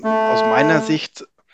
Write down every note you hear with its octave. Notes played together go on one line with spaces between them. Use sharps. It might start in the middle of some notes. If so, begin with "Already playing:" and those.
A3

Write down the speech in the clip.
aus meiner Sicht